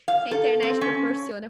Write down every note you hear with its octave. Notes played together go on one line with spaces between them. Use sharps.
F5
A4
C4
C#4